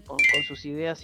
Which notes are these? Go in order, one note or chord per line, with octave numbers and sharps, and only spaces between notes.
D7
C7
B6
F7